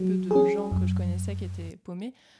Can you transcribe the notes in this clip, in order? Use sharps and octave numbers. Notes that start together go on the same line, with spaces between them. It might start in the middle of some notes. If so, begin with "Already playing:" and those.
Already playing: F#3
C#4 G#4
F#2